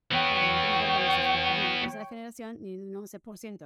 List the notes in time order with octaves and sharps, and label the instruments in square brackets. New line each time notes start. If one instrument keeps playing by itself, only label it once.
[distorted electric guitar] E3 B3 [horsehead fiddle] C#5 G5